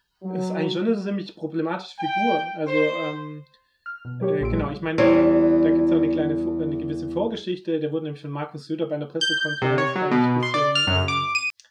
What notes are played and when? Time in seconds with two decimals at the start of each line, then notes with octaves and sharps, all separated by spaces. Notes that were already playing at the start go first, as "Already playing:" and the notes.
0.23 F#3
1.99 G5
2.67 C5
3.86 F6
4.05 B2
4.21 F#3 G4 C#5
4.41 A#1 A#2 C6 E6 D7
4.52 C2 F#3 G#3
4.98 E2 E3 G3 C5 C#5
9.21 G6
9.62 C3
9.78 C#5
9.96 F#3
10.11 B2
10.43 C6
10.54 D5
10.75 F6
10.87 F#2
11.08 D6
11.35 D#7